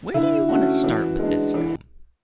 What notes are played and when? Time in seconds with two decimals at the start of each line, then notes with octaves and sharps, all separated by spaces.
0.14 D3 E4
0.49 A3 C#4 F#4
0.84 E3
1.19 G#3 D4
1.54 E3